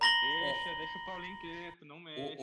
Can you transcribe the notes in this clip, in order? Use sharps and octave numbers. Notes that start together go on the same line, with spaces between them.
A#5 B5 A#6 F#7 G7